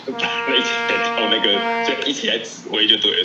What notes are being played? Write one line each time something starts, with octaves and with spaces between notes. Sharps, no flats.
A#3
A#3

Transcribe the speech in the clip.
大家一起来跳那个，就一起来指挥就对了。